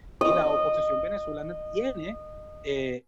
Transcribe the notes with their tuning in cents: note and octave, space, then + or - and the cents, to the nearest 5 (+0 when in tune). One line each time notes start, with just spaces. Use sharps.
D#5 -20